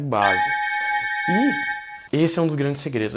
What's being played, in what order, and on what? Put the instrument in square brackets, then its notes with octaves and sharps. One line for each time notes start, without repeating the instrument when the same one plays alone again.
[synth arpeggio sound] G#5 G6 A6 A#6 C#7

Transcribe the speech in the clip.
base. E esse é um dos grandes segredos.